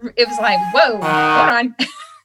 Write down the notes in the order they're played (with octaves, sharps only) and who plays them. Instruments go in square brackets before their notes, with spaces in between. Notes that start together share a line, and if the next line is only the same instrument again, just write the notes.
[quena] G#5
[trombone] D#3 [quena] F#5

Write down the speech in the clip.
it was like, whoa, hold on,